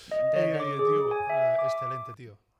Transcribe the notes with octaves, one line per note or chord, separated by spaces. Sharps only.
D#5
C#5
D6
G#4
G#5
E5
D6